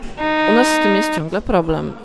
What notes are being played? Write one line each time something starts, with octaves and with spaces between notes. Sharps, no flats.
D#4